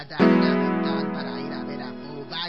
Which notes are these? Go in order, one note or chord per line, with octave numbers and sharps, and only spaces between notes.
F#3 G#3 B3 E4